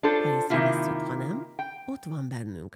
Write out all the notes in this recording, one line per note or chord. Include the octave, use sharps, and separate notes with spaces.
D4 F4 A4 C5 C#5
C3 D#3 G#3 A#3 E4 F4
G5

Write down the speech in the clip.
ha észrevesszük, ha nem, ott van bennünk.